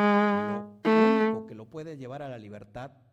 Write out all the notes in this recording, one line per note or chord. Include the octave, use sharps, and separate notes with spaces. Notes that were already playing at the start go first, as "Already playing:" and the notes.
Already playing: G#3
A3